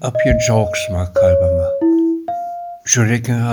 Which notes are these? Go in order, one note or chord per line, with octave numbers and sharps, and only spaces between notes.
D#5
C#5
E4
F5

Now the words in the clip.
apie džiaugsmą kalbama. Žiūrėkime